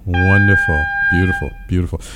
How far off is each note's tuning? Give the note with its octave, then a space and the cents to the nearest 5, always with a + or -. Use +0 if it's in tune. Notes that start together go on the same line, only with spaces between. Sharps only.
G5 +40